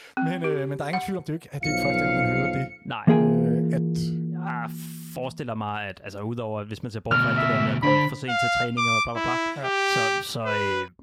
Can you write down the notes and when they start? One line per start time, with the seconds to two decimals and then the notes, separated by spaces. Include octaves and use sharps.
0.17 C4
0.44 G4
0.93 F#5
1.63 B1 F3 F5 C#7
3.07 E3 A#3 F4 G#4 G5 G#5
7.11 D2 B2 F6
7.38 E5
7.83 D3 D4 C5 B5
8.29 F5
8.78 D6
9.17 E4
9.65 G4
10.46 B4